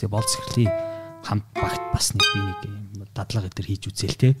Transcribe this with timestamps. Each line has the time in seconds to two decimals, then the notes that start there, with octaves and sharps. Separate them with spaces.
0.18 C5
0.65 E4
1.56 F4 F#4 A4
2.20 G#4 D#6 G6